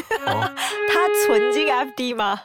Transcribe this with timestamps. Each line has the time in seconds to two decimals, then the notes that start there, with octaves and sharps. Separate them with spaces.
0.17 C#4
0.71 G#4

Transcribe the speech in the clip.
哦，他存进 FD 吗？